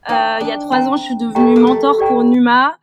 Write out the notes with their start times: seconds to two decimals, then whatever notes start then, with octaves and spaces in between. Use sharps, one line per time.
0.09 D#4 C5 G5 A#5
0.40 D4
0.72 C4 C5 G5 A#5
1.35 A3 G4 D5 G5 A#5
1.56 A#3
1.67 A3
1.98 G4 D5 G5 A#5